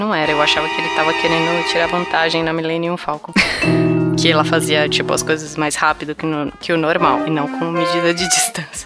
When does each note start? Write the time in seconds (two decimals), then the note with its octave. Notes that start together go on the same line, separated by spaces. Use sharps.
0.21 E4 G4 G#4 A#5 B5 D#6
3.62 B2 E3 D#4 E7
6.97 D4 G4 D#5
7.34 C4 G5
7.75 F4 C5 F5 C#7 D7
8.19 F#5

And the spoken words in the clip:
não era. Eu achava que ele tava querendo tirar vantagem na Millennium Falcon. que ela fazia, tipo, as coisas mais rápido que, no, que o normal, e não com medida de distância.